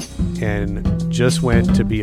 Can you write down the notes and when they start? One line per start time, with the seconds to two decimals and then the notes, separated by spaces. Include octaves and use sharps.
0.19 F3
0.85 E3
1.52 F3
1.69 G3